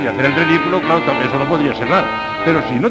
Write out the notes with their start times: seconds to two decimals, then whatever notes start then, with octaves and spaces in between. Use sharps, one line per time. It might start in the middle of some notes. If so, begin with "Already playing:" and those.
Already playing: G2
0.25 F4
0.31 G2 D#4
0.57 D3
0.83 A#2 D4
1.09 A#2
1.26 G2
1.38 A2
1.52 A#2
1.69 A2
1.86 A2 D#4
2.38 G2
2.55 A2